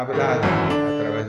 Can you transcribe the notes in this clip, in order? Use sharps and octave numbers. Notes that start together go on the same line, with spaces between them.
A2 D#3
G#1 F#2 E3
D3 D4